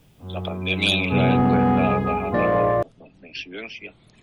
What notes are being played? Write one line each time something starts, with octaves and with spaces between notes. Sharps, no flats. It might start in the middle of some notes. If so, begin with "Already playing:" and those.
F#2
C2 B3 G#4
A#1 G#2 A#3 F4 D5